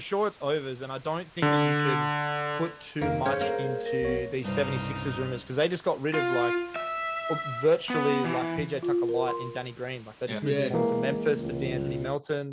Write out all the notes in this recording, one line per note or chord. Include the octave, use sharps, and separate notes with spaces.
D3
F2 D#3 A#3 D#4
C#4 G#4 C5 G6
A#3
A#4
B1 B3 C#5
C2 G2 C#3 D#4 C5 F6
F4
E5
B3
E3
F4
A#4
C6
G#3
E3 A#3
C#2